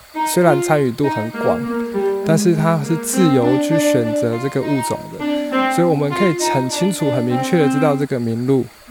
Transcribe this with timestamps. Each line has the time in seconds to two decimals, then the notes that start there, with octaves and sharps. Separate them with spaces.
0.15 D#4
0.44 F4
1.04 D#4
1.34 A#3
1.63 A#3
1.94 G3
2.23 G#3
2.54 G#3
2.82 A#3
3.13 C4
3.43 D4
3.72 D4
4.03 D4
4.32 F4
4.62 D#4
5.21 D4
5.51 C4
6.11 F4
6.40 D#4
6.71 D4
7.00 D4
7.30 C4
7.59 C4